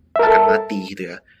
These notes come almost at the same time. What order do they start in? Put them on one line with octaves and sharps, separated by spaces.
E5 A#4 A5 A4